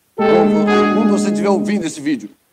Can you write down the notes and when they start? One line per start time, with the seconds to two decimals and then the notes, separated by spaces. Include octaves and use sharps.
0.19 G#3 G4 A4
0.43 G#3
0.68 D4 F#4 G#4
0.92 G#3